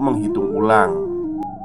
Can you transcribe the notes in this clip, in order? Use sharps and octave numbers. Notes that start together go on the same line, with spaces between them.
D4
D#4
F4
G4
A4
A4
G4
F4
D#4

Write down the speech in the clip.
menghitung ulang.